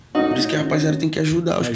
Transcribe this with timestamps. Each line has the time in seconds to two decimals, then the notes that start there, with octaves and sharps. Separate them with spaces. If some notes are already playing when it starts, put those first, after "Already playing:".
0.15 A2 D#4 F#4
0.56 C#4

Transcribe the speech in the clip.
Por isso que a rapaziada tem que ajudar os Ajudar.